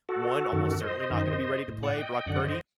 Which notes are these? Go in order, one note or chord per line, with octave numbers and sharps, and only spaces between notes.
F#4 A4
F#2 D#3
C5 D#5
F#2 D#3
A2
D5 F#5
D#5 G5
D#5 G5
F#2 D3 D5 F#5
C5 D#5